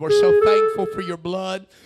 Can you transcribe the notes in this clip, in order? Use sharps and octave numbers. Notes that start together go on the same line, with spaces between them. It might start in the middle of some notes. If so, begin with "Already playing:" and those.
G#4
A4